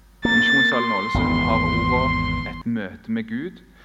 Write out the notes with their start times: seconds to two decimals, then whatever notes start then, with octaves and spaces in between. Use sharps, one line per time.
0.25 A#3 A6
0.76 C6
1.14 G#1 E2 B3